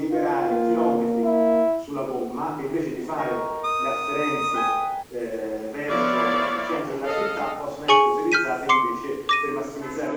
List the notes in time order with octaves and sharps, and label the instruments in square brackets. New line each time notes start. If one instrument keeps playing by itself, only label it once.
[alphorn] F4
[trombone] A#3
[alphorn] E4
[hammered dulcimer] D#4 A#4 C#6
[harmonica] D#6
[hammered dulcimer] B4 G5 G#5
[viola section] F3 B3 E4 C#5 D5 F5
A4 D#5 F5
[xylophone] G#4 G#5 C#6 C#7 F#7
F6 G6 B6 D#7
C6 D6 C7 C#7
D6 A#6 D#7